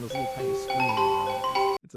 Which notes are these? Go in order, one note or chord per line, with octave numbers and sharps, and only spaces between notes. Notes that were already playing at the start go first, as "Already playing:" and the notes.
C5 G5
G4
C5 G5
A5
B5
G4 A5 C6
C5 G5
C6
G4 G5 B5